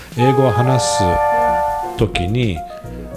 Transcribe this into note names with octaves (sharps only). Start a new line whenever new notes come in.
G#4 G#5
D5 F5 F#5 A5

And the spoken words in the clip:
英語を話す時に